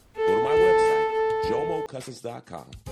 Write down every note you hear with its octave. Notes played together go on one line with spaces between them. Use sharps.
A4
A4
A4